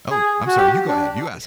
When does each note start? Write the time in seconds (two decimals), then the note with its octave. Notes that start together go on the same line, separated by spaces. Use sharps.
0.11 G#4
0.47 F#4
0.57 G4
0.88 D4